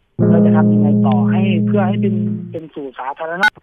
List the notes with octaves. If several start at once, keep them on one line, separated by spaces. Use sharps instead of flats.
A#2 F3 G#3